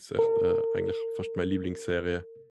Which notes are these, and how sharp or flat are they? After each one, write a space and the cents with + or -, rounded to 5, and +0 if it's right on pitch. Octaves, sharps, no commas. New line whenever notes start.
A#4 -40